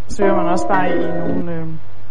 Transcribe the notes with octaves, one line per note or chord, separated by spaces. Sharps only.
E4 F4 D5 D#5 F5 B5
C#5
D3 F#5 F#6 A#6
C4 E4 F4 G4 B4 C5
D#5
A3 C#4